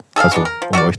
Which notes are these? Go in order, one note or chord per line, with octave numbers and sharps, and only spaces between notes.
G#4 A4 E5 F5
F#3 G#3 B3 D4
A#4
F3
A3 F#4 A#4 D5